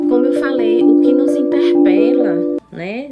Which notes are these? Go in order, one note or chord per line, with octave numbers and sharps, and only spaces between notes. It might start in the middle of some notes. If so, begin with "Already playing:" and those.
Already playing: D4 F4 D5
B4
D5
F4
D4
B4
D5
F4
D4
B4
D5